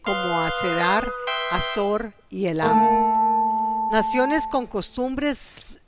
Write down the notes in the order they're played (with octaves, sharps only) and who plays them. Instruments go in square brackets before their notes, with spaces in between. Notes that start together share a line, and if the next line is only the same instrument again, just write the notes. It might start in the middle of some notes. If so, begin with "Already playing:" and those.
[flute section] B4 D#6 [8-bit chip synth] F5 C6
[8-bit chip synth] E5 G5 C6
[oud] A3 A#3 [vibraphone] A5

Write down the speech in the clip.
como a Cedar, Azor y Elam. Naciones con costumbres